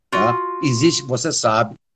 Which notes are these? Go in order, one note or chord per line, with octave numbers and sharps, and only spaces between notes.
F4 F#4